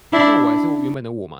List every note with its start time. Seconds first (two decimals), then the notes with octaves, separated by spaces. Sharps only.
0.13 D4 E4